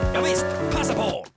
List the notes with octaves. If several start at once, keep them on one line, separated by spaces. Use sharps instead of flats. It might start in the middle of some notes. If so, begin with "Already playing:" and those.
Already playing: F#2 C#5
F#3 C#5
C#5
F#2 D5
D3 E4
E4
F#2
E4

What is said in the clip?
Ja, visst, passa på!